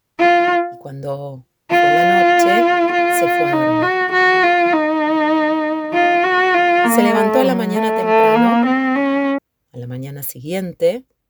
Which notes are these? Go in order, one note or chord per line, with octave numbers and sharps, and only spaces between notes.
F4
F4
F4
D#4
F#4
F#4
F4
D#4
F4
F#4
F4
A#3
A3
F#3
A3
A3
A#3
C4
C#4